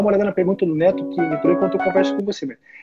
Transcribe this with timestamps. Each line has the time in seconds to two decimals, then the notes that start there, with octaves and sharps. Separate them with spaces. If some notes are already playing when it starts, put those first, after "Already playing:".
Already playing: E5
0.39 C#4 F#4 B4
0.91 C#4 F#4 B4
1.18 F#5
1.31 E5
1.44 C#4 G#4 B4 C#5
1.61 E5
1.80 F#5
1.97 C#4 G#4 B4 G#5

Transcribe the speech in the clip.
uma olhada na pergunta do Neto que entrou enquanto eu converso com você,